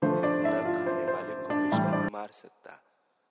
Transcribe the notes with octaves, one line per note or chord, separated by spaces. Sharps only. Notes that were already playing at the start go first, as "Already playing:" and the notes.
D3 F3 A3 C5
D4 D5
E4 E5
F4 F5
C5
C5
D4 D5
A2 E3 G3 E4 E5
C5
D4 D5